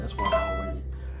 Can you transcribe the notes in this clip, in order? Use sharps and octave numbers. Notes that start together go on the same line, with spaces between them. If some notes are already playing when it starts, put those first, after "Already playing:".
B5
C6
E5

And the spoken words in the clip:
That's why they're always